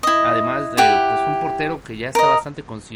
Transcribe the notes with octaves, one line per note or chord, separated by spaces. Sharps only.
E4 D#5
E4 G4 F#5
A#4 D#5